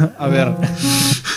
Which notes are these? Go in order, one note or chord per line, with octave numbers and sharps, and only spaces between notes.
E3 F3
B1 C#4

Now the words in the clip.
a ver,